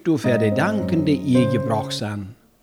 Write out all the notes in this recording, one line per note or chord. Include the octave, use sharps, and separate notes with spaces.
G#2 D#5
C4
F#2
F#2
C#3 C5
C#3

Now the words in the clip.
für die Danken, die ihr gebraucht sind.